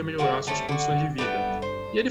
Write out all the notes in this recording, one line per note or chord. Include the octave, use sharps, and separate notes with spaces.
G#3 A#3 F#4 D5
G3 A3 C4 C#4
D3 F#4
G3 A3 B3 G5
C5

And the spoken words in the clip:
a melhorar suas condições de vida. E ele